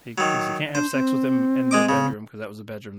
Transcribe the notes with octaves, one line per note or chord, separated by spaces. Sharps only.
D#3 F#3
D4 C5
C4
G#3 D#5 D6
C#3